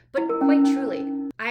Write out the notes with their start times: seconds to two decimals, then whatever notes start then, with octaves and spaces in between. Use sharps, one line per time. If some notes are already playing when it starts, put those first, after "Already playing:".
0.18 E4
0.29 A#4
0.41 C#4
0.53 C#4
0.65 D#4